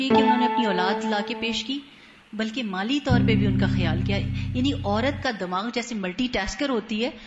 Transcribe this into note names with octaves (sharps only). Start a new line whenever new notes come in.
A3 A5
F#1 B2 G3 C4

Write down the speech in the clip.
یہ کہ انہوں نے اپنی اولاد لا کے پیش کی، بلکہ مالی طور پہ بھی ان کا خیال کیا۔ یعنی عورت کا دماغ جیسے ملٹی ٹاسکر ہوتی ہے،